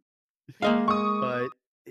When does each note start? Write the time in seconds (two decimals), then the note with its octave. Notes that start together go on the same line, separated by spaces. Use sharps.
0.62 G#3 A#3 D#5 F5
0.88 G#3 C#6 D#6